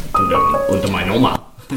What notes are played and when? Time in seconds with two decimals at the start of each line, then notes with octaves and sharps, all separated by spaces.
0.14 D#6
0.34 C#6
0.54 C#5